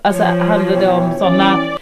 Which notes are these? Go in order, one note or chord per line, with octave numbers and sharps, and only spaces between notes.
F3 C#5
B2 E3 G5
E3 G3 C#4 D5